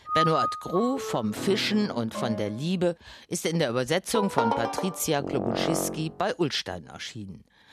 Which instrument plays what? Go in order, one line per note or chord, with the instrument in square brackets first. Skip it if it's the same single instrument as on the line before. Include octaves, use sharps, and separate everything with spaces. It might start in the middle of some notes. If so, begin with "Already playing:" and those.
[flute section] D#6
C#6
A4
[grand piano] F#2 B2 E3
[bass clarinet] G#3 [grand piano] C#5 D5 C6
[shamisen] B4
A#4
C#4
G4
D5
[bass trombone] F#1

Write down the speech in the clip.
Benoit Groux vom Fischen und von der Liebe ist in der Übersetzung von Patricia Klobuschiski bei Ullstein erschienen.